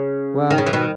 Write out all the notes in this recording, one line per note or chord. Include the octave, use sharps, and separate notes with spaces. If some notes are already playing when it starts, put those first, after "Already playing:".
Already playing: C#3
D#3
C#3
E3
B2 D#3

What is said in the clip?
は